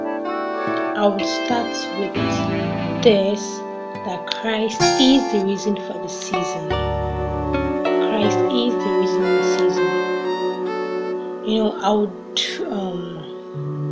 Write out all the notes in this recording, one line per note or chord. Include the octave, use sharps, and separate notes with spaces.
C#5 A5 B5
F#4 E6
A4 C#5 D6
E4 C5
A1 F2 E3
F4 F5 G5 G#5 A#5
F#4 D5
D2 G#2 D3 F#4 A#4 D5
C#4
D#4 F#4 A#4 E5
A2 G4 C5 F#5
B5
B4 F5
C5
A#5
A4